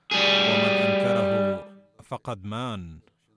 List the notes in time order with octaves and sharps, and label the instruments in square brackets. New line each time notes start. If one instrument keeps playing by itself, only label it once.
[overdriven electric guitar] G3 G#4